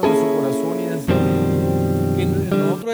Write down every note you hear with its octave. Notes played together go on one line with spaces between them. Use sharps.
A#3 C#4 E4 G#4 A4
F#2 B2 D#3 F3 G3 C4
D3 G3